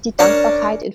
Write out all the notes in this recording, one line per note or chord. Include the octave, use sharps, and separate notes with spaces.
C#4 D4 A#4 A5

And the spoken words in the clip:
die Dankbarkeit in